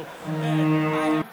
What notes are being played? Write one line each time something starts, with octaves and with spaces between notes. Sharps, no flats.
D#3